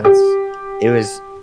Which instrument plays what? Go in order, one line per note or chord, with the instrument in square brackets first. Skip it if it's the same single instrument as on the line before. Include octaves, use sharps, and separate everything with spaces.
[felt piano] G4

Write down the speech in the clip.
know, it's it was,